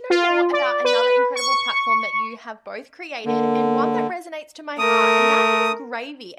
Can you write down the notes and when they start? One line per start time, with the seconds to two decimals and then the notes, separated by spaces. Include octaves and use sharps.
0.10 F4
0.53 D5
0.85 B4
1.36 C#6
3.26 D3 A#3
4.79 A3 A#4 D#6